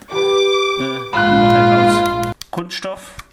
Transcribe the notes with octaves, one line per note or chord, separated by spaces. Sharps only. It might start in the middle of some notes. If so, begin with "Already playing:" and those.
G4 B4 D6
A#1 G#2 F4 B5 F#6